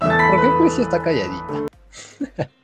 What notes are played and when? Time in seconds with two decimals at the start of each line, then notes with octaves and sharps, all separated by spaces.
0.01 E2 E3 A3 E5 E6
0.10 A5 A6
0.19 B5 B6
0.38 B4 B5
1.48 D3 A3